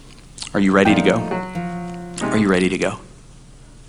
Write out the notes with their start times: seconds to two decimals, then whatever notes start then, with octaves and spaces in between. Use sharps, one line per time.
0.85 A#2 F3 A3 D4 D#4 G5
1.31 F#3
1.55 F3
2.21 C3 G#3 D#4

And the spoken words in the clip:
Are you ready to go? Are you ready to go?